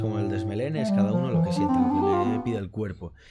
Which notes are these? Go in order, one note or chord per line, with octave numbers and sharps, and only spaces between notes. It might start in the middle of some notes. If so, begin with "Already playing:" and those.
Already playing: A2
A3
G3
F3
E3
F3
D4
C4
B3
D4
G4
F4
B3